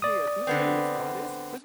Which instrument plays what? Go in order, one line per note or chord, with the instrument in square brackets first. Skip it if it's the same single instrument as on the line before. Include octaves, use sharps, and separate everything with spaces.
[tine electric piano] D5 D#6
[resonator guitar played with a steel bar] D3 B3 C4